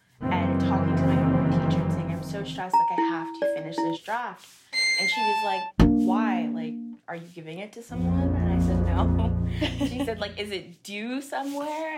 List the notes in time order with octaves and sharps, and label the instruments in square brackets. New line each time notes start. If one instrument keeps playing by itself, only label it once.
[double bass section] F#1 F#2 D#3 E3 C4
[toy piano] A#5
E4
D5
E4
[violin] C7
A5
[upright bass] A#3 D4
[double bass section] A#1 F2